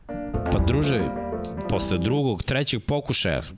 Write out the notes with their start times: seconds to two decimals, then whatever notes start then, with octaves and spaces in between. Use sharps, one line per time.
0.09 A#3 D4
0.34 E2 F3 A3
0.46 F2
0.58 E2 E3 G3
0.83 F3 A3
0.99 G3 A#3
1.16 G3 A#3
1.32 F3 A3
1.57 G3
1.65 F3
1.72 E3 G3
1.82 F2